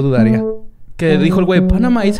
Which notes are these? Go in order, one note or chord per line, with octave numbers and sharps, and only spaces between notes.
A3
F#3
F#3
G#3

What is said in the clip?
dudaría. Que dijo el güey, Panama is